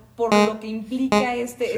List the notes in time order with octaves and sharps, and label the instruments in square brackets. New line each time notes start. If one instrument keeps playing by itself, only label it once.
[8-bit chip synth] G#3
G#3